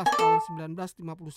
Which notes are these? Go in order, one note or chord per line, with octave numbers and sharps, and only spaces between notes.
G#5
D5
A4